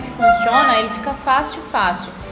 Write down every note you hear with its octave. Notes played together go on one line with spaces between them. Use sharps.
F5
D#5